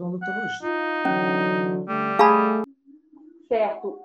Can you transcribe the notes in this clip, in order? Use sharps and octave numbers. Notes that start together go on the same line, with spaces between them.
F#5
D#4 F4
D3 E3 F#3 C#4
D3 G3 A3
A3 G#4 F5 A5 B5